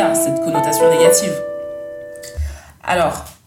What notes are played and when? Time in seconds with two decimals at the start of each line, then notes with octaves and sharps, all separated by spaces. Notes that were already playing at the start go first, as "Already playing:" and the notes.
Already playing: E4
0.54 A4
0.80 B4
0.98 B4
1.05 D5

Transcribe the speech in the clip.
a cette connotation négative? Alors,